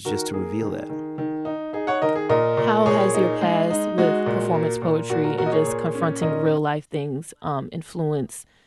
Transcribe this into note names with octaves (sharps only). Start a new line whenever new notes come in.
D#3 F#4 A#4
A#3 G#4
D#3
D#3
D#3
D#4
D#4 G#4
C#5 F#5
D#3 A#4 D#5
G#4
A#2 A#4 D#5
A#2
A#2 G#4 C#5
D#4
G#3
D#4
G#3 F#4
A#2
A#3
A#2
A#2 F#4
F#4 A#4
A#3 F#4 A#4
D#5
G#4 C#5
A#2
C#4
A#2 A#4 D#5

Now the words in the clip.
just to reveal that how has your past with performance poetry and just confronting real life things um, influenced